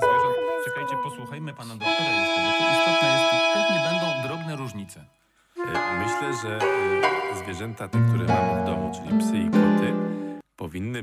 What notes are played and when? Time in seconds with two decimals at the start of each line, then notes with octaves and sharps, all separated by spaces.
0.02 B4
1.82 E4 G#5
5.57 F4
5.74 D4 G#4
6.60 G4 G#4 B4 C#5
7.03 F#4 F5 B5
7.93 A#2
8.27 F#2 A#3 E5 F#5 G#5
9.07 G3 A3
9.53 F3 G#3 D4 G4 B4